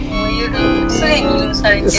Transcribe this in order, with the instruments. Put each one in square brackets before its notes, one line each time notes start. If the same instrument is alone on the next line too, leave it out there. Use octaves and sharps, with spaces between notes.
[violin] C#6 E6
[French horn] G2 [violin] G#4 G5 [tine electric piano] C5 D#6 F#6
[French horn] A#3 [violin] F5 F#5
[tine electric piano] A#2 D4 G#4 [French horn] C#5 [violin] E6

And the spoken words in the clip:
もう許すでに許されてるし。